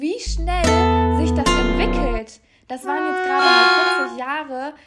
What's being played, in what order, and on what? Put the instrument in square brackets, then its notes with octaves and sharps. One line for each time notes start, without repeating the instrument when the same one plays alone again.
[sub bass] G#1
[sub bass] E2 [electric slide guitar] B3 [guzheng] A4 E5
[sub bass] D#1 [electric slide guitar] F#2 B3 [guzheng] F4 F5
[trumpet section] F#4
[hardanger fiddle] F4 G#5 [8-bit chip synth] F6